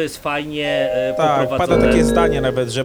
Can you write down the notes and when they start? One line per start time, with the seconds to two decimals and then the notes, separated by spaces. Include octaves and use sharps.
0.64 C5 D#5 G5
1.71 G#1 A#3
2.09 G#4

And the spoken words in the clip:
jest fajnie tak, poprowadzone. pada takie zdanie nawet, że